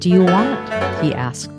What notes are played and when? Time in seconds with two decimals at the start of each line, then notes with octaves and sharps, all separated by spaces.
0.11 A3
0.19 F#3
0.27 E3 B3 A4 C#5
0.36 F#2 F#3
0.71 A3
0.81 F#2 F#3 B3 A4 C#5
0.97 E2 E3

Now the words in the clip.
do you want? he asked